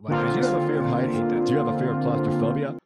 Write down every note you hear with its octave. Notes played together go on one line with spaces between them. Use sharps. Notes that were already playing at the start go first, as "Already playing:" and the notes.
D3 A#3 C4 F4